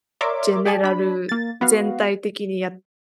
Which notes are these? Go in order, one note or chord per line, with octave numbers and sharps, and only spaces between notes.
A#4 C#5 D5 E5 C6 D6
G4 G#4 D5 G#5 A5
D4 B5
A#3 A6
B3 F#4 F5